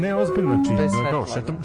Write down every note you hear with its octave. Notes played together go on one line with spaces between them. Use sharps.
C5
F#4
C#4
G3
C6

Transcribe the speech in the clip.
Ne, ozbiljno, znači, da, kao, šetam, da.